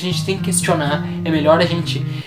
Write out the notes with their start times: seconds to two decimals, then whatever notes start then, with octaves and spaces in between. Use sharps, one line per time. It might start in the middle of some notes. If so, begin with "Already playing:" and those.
0.11 G#2 D#3
0.36 G#2 F3
0.61 G#2 D#3
0.86 G#2 F3
1.11 G#2
1.36 G#2
1.61 C3 D#3
1.86 C3
1.99 D#3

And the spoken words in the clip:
gente tem que questionar, é melhor a gente